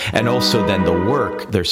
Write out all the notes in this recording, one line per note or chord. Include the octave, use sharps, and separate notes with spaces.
G3 D#4 B4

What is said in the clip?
And also, then the work, there's